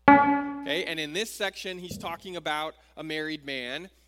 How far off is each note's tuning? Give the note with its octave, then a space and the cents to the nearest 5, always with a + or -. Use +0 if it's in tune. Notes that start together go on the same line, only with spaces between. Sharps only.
C#4 +35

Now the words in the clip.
Okay, and in this section, he's talking about a married man